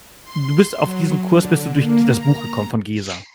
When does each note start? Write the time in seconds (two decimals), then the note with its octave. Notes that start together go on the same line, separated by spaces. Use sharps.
0.24 C6
0.83 F#3
1.30 D3
1.81 A#3
2.16 A#5